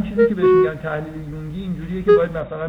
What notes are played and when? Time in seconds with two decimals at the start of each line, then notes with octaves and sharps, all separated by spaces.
0.18 A#4
0.42 F#4
2.08 G#4